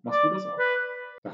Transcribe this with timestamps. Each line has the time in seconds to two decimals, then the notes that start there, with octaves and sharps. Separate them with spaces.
0.12 D5
0.59 B4